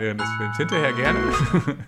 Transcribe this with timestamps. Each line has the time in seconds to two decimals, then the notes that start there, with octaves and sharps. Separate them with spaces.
0.19 A2 G#5 B5 E6 F#6 C#7
0.72 B2 A3 C6 C#6
1.05 B1 A#3 F#4 C7
1.33 D#6